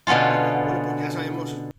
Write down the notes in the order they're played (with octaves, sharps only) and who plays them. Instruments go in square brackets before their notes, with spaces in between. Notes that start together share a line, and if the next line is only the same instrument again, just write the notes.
[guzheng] B2 D3 B3 C#4 F4